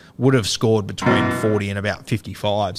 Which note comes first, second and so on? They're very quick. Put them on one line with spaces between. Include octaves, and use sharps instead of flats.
F#2 B2 E3